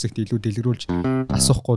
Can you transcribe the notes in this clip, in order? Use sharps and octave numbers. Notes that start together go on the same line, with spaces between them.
F2
C3
C2